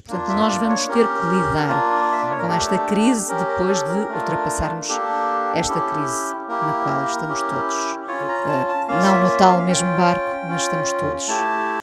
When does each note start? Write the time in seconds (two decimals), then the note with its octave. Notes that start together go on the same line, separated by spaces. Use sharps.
0.09 A#3 D4 F4
0.29 E5
0.50 D5
0.69 C#5
0.89 C#4 G4 A#4
1.69 A#3 D4 F4
2.12 E5
2.21 D5
2.30 C#5
2.39 A#4
2.49 A3 D4 G4 A4
3.28 C#4 G4 A#4
3.48 A#4
3.69 A4
3.89 A#4
4.09 A3 D4 F4
4.88 A#3 D4 G4 A4
5.68 C#4 E4 G4
6.48 A#3 E4 G4 A#4
7.28 C#4 E4 G4
8.08 C#4 F4 C#5
8.29 A#5
8.49 A5
8.68 A5
8.88 A#3 C#4 F4 F5
9.08 E5
9.28 E5
9.48 F5
9.59 F5
9.68 C#4 F4 G5
10.49 C#4 F4
11.28 A3 E4 G4 A5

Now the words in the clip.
Portanto, nós vamos ter que lidar com esta crise depois de ultrapassarmos esta crise na qual estamos todos. eh, não no tal mesmo barco, mas estamos todos